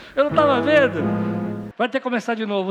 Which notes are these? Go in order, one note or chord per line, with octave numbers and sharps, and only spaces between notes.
G#2 E3 G#3
A2 F3 G#3 B3